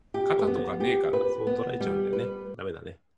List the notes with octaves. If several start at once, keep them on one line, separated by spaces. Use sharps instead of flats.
G4
B3
G4
B4
B3
G3
B4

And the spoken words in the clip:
型とかねえから。そう捉えちゃうんだよね。ダメだね。